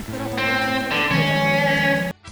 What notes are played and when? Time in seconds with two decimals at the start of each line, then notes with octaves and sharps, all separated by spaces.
0.08 A2
0.38 C4
0.91 D3
1.11 D#3 F3 G#3 C#4